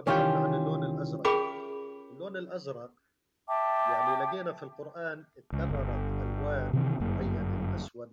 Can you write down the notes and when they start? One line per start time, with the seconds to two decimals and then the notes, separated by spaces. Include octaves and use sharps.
0.07 C2 D#3 E3 C#4 F4 G4
1.25 G#4 A#4 E5 G5 B5 D6
3.47 E5 G5 A5 D6
5.53 C#2
5.69 G1
6.73 C3 D#3 E3 C4
7.00 G1 F#2 A#3